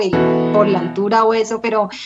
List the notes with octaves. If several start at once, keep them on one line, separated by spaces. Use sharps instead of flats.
B2 E3 B3 F#4 A4